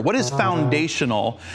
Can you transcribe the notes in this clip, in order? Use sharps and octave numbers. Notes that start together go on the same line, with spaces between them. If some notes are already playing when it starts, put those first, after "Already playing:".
B2
C#3
A#2
B2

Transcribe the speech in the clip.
What is foundational